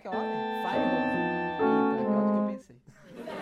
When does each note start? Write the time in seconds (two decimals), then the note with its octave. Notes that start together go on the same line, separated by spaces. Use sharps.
0.13 A3 B3 G5 A5
0.72 E2 C4 D#4 C#5
1.14 F3
1.59 A3 C#4 F#4 A4
1.98 G#3 C4